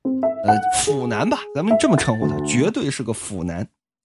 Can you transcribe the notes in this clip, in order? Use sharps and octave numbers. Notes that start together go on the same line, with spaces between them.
C4
E5
F#5
G#4
E5
A6
D2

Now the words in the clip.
呃，腐男吧，咱们这么称呼他，绝对是个腐男。”